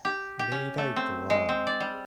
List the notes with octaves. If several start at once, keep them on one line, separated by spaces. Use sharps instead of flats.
G4
G4
C#4
A3
C4
G#3
C4
D5
G3